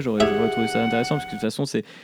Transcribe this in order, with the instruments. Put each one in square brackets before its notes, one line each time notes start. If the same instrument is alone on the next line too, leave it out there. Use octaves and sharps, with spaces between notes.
[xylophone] G4 G#4 G#6 [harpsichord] E5 [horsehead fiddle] F#5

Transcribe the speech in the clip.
j'aurais, trouvé ça intéressant parce que de toute façon, c'est,